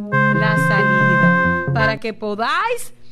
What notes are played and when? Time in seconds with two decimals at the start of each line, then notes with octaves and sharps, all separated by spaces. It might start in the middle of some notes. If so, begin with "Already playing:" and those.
Already playing: G#3
0.13 C#3 C5
0.34 E3 C5
0.57 C#3
0.78 G#3
1.01 C#3
1.23 F3
1.45 F2
1.68 C#3
1.79 C5